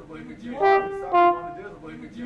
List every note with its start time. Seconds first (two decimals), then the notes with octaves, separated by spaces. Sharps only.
0.62 G4
1.13 F4